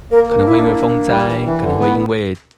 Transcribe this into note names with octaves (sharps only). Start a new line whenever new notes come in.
A#3 A#4
D4
E4
D4
G3
E3
E3
D3
B3 E4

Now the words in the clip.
可能会因为风灾，可能会因为